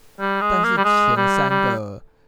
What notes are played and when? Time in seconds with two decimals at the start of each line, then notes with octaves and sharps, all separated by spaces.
0.20 G3
0.41 G#3
0.64 A#3
0.77 G3
0.84 G#3
1.17 G3
1.50 G3